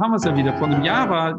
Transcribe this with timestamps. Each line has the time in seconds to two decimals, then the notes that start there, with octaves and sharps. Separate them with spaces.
0.22 F#2 C#3 E3 G5
0.36 G#5
0.49 G5
0.63 F5
0.72 C2 C3 D#3 F#5
0.89 D5